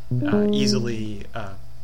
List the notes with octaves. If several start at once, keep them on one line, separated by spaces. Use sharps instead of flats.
B2
D4
G#3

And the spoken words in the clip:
uh, easily uh,